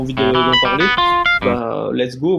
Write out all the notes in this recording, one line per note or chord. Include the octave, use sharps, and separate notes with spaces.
A2
E3
B5
G3
B3
F4
F5
G2